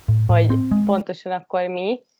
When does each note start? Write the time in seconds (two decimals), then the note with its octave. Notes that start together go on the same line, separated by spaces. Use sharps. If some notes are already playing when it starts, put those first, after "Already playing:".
0.08 A2
0.29 A2
0.50 C4
0.71 G#3